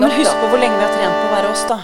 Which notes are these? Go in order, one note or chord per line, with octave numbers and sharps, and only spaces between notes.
A3 D4 G4 D5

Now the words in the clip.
men nok. husk på hvor lenge vi har trent på å være oss, da.